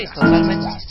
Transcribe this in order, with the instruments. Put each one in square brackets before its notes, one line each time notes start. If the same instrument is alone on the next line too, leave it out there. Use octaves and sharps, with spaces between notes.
[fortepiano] G#2 E3 F6